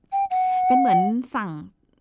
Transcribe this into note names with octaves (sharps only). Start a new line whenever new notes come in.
G5
F#5